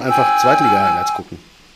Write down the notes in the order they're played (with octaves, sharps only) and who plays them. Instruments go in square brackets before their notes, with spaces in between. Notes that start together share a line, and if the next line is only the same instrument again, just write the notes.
[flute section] G5 G#5 E6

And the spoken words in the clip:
einfach Zweitliga-Highlights gucken.